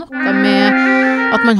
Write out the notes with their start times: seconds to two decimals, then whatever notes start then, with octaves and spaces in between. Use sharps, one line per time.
0.12 C4 D4
0.19 D#4
0.28 D4
0.35 D#4
0.43 D4
0.67 G4
0.72 F4
0.86 G4
1.02 A4
1.17 A#4
1.32 A#4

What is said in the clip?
noe med at man